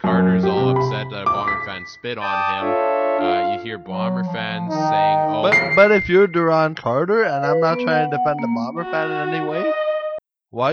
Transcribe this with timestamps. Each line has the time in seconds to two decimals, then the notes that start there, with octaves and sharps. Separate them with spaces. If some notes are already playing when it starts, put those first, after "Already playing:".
0.04 F#2
0.43 G4
0.57 C3
0.76 B5
1.26 D6
1.48 B6
2.22 D5 G5 A5 D6 D#6
2.61 D4 F4 A4 C#5 E5
3.19 F4 F5
3.86 F#3
4.26 F3
4.69 D#3 D#4
5.52 C7
7.22 F5
7.43 B4
7.70 B3
7.91 F#5
8.39 A#3
8.81 F#4
9.51 D#5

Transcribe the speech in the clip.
Carter's all upset that a Bomber fan spit on him. Uh, you hear Bomber fans saying, "Oh, But but if you're Duron Carter, and I'm not trying to defend the Bomber fan in any way, why